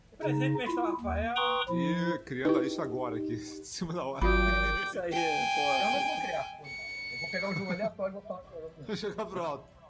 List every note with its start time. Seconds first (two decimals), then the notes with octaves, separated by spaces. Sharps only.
0.23 C#3 D#4
0.67 E4 F4
1.01 D#2
1.36 B4 G5 A#5 C6 C#6 D#6
1.69 F3 E4
2.45 D#4 E4 G4 B4
4.22 G#1 F#3 F4 F#4 D5 G5 B5 D6
5.11 G5 G#5
6.66 C#7